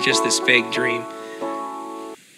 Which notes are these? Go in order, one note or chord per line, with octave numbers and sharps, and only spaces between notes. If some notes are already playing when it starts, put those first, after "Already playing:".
Already playing: C#4 F#4 B4 C#5 E5
A3 E4 A4
F#4
A3 E4
A3 C#4 E4 A4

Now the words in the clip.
just this vague dream.